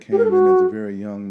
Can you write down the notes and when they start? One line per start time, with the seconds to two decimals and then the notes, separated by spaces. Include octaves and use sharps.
0.12 G4
0.18 A#4
0.25 A4
0.31 F#4